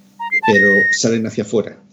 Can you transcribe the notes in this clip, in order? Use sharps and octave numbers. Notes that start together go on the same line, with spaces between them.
A#5
C7
A5
A#6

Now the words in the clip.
pero salen hacia afuera.